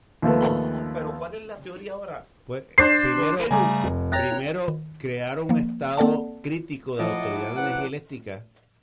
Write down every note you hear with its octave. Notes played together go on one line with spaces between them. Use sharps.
D#2 F3 A3 B3
D4 C5 C7
C#3 G3 A3 G#5 A#5 D6
F1
C#5 G5 A#5 F#6 A6 A#6
D#3
F3 A#3
A#3 C4 A4 D5 F#5 A5
A2 F3 F#3 E4 D#5 F#5 D6
B4 F#5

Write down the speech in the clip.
Pero ¿cuál es la teoría ahora? Pues primero, ¿Por qué Luma? Primero crearon un estado crítico de la Autoridad de Energía Eléctrica